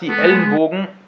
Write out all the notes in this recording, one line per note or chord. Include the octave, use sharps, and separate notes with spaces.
A3 B3
A3
G#3